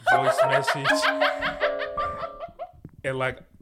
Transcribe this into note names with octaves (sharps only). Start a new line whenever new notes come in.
G4 G#4 C5 F5 F#5 G#5
A4 B4 E5 A#5 E6
C#4 D#5 A5 C6
D5 E5 F#5
G#4 C5 D5 E5
C#5 D6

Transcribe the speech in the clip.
voice message, and like